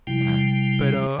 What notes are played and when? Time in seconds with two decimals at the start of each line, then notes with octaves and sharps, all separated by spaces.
0.07 C3 F3 G3 E4 G5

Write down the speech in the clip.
Ah. Pero